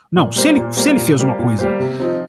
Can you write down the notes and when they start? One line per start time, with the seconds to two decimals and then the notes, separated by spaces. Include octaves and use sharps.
0.16 A#2
0.36 G3 A#3 G4 C5
0.57 A#2
0.77 G3 A#3 G4 C5
0.97 A#2
1.19 G3 A#3 G4 C5
1.39 A#2
1.59 G3 A#3 G4 C5
1.80 C3
2.00 F3 C4 D#4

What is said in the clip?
Não, se ele, se ele fez uma coisa